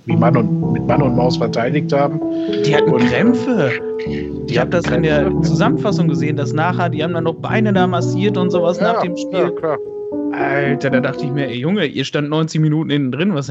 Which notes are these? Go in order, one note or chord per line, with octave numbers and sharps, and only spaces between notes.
E3
E3
C2
C2
E3
A3
E3
E4
E4
G#3
A4
B3
B3
A4
A4
D2
C3
D2
D2
D2
E3
C3
E3
B2
A3
B2
B2
B2
B2
B2
D4
G#3
C5
C5
D4
G#4
G#4
G#4
D4
F4
B3
B3
F4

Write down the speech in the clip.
wie Mann und mit Mann und Maus verteidigt haben. Die hatten und, Krämpfe. Ähm, ich habe das Krämpfe, in der. Zusammenfassung gesehen, dass nachher, die haben dann noch Beine da massiert und sowas ja, nach dem Spiel. Ja, klar. Alter, da dachte ich mir, ey Junge, ihr stand 90 Minuten innen drin, was ist